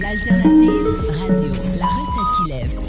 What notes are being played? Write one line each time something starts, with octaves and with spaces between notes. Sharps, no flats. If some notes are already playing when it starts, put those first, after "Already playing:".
A#6
F#3
D#4
G#4
A4
F#3
B5
D#6